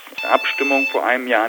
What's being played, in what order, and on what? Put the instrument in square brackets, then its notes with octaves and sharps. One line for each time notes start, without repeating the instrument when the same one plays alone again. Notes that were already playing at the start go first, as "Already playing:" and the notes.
[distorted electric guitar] A5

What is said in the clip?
Abstimmungen vor einem Jahr